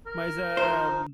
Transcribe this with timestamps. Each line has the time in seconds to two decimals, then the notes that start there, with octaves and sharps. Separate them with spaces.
0.06 A#4
0.57 F3 D#4 C5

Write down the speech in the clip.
Mas é,